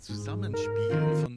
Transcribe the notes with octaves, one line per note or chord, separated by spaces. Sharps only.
G#2
A#4
D#3 C4 F4